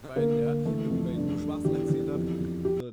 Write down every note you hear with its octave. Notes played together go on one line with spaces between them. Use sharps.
D2 A#3 A#4
D2
E3 A3 A4
F2
G2
G2
E2 G4
E2
F2
F2
G4